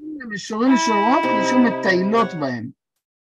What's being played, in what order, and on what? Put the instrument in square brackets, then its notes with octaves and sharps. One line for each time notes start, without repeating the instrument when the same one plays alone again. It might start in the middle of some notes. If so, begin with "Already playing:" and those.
[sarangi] E4
[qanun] C3 C4 D#4
C#5 F#5